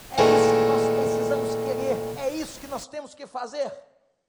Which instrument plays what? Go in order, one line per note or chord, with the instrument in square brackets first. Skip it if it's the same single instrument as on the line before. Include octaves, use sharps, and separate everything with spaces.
[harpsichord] A#2 D#3 E3 G#3 A3